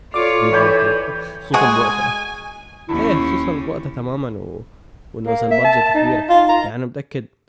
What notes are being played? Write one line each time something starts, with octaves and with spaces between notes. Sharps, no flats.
F4 A4 C#5 D5 D6
E3 C#5 G5 B5
G#3 F#4 G#4 G#5
D#2 C#4 E4
A#3
E5
A5
D#4
F4
A#5